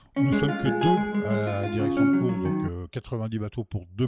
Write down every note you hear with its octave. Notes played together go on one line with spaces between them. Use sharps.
C#4
G#3
F4
G#3
G#4
G#3
G#3
G#3
F4
F4
C#3
C#4
F#3
F#3
D#3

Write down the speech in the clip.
Nous sommes que deux à la direction de course, donc euh, 90 bateaux pour deux